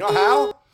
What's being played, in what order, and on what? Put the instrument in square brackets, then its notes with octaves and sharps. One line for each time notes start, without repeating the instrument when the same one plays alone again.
[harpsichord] G#4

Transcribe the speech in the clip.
know how?